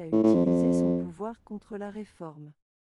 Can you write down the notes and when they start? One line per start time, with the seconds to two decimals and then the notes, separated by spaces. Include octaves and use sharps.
0.12 A2
0.23 A2
0.34 F2
0.46 F2